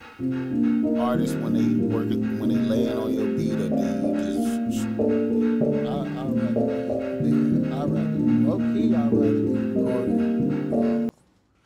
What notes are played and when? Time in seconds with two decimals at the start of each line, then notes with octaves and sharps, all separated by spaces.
0.19 C3 F3 C4 F4
0.51 F3 A#3 D4
0.82 A#3 D#4 A#4 D#5
1.14 D#3 G3 C4 F4 A#4
1.46 A#2 G3 D4
1.78 A2 G3 D4 F4 A#4
2.10 A3 C4 G4
2.42 C3 F3 A#3 D#4 G4
2.74 C4 G4 A#4 D#5
3.06 F3 A3 C4 G4
3.38 D#3 A3 C4
3.69 A3 C4 G4 D5 F5
4.01 F3 A3 D4 G4 D5
4.33 A#3 D#4 A#4 F5
4.65 A2 A3 C4 F4
4.97 A#3 D4 F4 A4 D5
5.28 F3 A#3 D4 A4
5.60 D3 A3 D4 A4 D5
5.92 D#3 G3 D4
6.24 A#2 A3 C4 F4 C5
6.56 C4 F4 A4 D5 F5
6.88 C4 G4 D5
7.20 D3 F3 A#3 D#4
7.51 D#3 G3 C4
7.83 D#3 A3 D#4
8.15 A#2 F3 A3 D4
8.47 F3 A#3 D#4
8.79 A#2 F3 A3 D#4
9.10 A2 G3 D4 F4 A4
9.43 F3 A3 C4 G4
9.74 G3 C4 G4 A#4 D#5
10.07 G3 A#3 D#4 A#4 F5
10.38 D3 G3 C4 F4 A#4
10.70 A#3 F4 A4 D5 F5